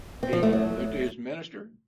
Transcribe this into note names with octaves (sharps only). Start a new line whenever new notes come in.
C4
F3
A3
F#3